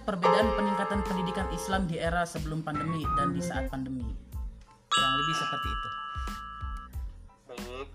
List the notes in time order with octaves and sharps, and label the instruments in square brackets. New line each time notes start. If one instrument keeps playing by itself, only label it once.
[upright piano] G#4 A4 C5 A#5 D6
[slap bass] G1 B2 D3 [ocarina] E6
[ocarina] C#6
[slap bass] A#1 E2 B2 [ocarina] D#6
[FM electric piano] F3
[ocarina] C5
[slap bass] C4 [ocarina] C5
[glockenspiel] D6 E6 G#6 F7 F#7